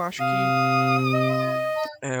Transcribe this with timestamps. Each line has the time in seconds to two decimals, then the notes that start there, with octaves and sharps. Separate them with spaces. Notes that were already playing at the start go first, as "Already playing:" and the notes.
0.20 C3 F5 D#6
1.13 D#5